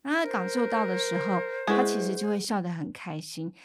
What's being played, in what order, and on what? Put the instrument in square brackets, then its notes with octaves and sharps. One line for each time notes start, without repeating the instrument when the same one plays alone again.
[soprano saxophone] A#4 [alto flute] C5
[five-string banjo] G#3 E4 B4 [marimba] G#4 F#5 C#6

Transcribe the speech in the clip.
那他感受到的时候，他其实就会笑得很开心。